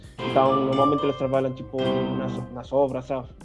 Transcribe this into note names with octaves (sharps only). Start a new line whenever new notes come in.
B2 A3 E4 G4 C5
D5
D5
C5
B2 G3 B3 E4 G4 C5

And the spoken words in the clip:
Então, normalmente eles trabalham tipo nas, nas obras, sabe?